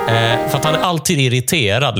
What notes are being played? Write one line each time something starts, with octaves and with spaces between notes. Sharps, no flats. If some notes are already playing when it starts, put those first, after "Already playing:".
Already playing: G2 G4 G#4 A#4
F4 G#4
D#4 G4
C4 D#4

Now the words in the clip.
Eh, för att han är alltid irriterad.